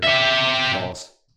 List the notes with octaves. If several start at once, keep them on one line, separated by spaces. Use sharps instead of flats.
G4 E5